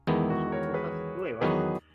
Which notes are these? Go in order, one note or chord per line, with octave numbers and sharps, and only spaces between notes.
E2 D#3 G#3 B3 E4
F#4
A#4 C#5
G#4 B4
E2 D#3 F#3 B3 F#4 G#4 B4